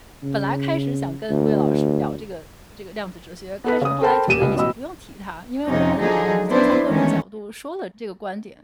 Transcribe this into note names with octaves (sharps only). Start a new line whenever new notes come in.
C#3
D2
B3 A4 B4
C#3 D#6
A4 A#4 C5 G5 A5 B5
D#1 G4 D#7 E7
C#2 G3
A1 B2 D#5 B5 E6
F2 C3 C#4 D#4
D3 F3 F#3 D#4 G#4
B3 D4 E4 B4 C5
D#3 E3 G#3 A3 C#4